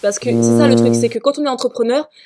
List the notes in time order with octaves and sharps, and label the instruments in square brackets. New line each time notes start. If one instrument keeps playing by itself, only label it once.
[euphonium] A#2